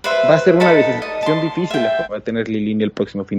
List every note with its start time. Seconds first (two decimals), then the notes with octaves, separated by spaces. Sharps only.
0.04 B4 C5 E5
0.60 D#4 A4 A5 B5
1.02 D#5
1.23 A5 C6
1.70 E5 G5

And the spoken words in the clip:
va a ser una decisión difícil la que va a tener Lilini el próximo fin